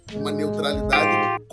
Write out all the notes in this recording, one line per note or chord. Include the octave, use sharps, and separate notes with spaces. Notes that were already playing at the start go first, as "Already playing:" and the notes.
G#3
G#2 F4 G4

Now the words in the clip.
uma neutralidade